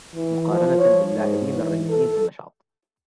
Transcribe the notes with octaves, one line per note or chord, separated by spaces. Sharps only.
E3
F3
C#5
G#2
E3
A4